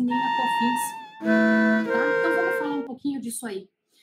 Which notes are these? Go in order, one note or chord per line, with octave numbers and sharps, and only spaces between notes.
A5 A#5
A3 E4 B4
A#4 C5